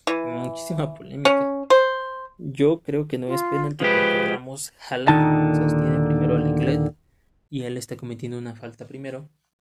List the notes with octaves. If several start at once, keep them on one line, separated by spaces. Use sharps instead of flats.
E3
C#4
C5
F4
F3 G#3 G4 B4
D#2 A#2 D3 D#3 D#4 A5